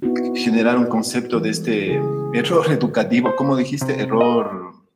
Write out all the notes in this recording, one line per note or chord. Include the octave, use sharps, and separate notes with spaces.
B3 C4 D#4 E4 F#4
E3 G3 G#3
C#3 E4 G#4
C5
C3
D#5